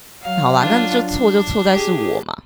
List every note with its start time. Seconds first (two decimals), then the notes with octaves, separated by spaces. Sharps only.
0.23 F#3 F5
0.60 D4 F4
1.07 D4
1.72 G4 G#4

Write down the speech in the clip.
好了，那就错就错在是我嘛。